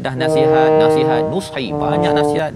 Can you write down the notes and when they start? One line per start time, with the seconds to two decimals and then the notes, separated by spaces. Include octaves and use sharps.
0.19 D#3
1.68 D3